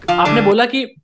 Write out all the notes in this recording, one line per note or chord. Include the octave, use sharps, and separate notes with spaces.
F3 F4
A2 D3 E3 G3 D4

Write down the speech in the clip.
आपने बोला कि